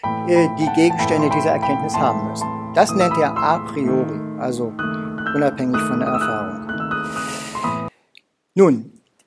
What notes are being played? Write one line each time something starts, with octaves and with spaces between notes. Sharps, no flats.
A2 E3 A3 G5 B5
G5 B5
G5
F#5 A5
A5
A2 E3 A3 G5 B5
C6
G5 B5
G5 B5
A2 E3 A3 A5 C6
A5 C6
A2 E3 A3 D#6
E6
B5 D#6
C6 E6
D#3 A3
D#3 A3 D#6 F#6
F#6
E6 G6
D#3 A3 D#6 F#6
D#6
E6
D#6 F#6
D#3 A3 F#6
E6
D#6 F#6
D#6 F#6
C6
A2 E3 B3 B5 D#6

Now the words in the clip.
äh, die Gegenstände dieser Erkenntnis haben müssen. Das nennt er a priori, also unabhängig von der Erfahrung. Nun,